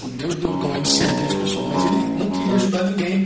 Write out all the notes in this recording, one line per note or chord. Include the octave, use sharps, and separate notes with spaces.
F#2
C#2
B1
G2
B1
F#2
A1
F#2
B2